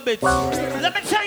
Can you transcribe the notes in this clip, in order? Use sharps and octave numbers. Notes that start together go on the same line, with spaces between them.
C3 C#5 F#5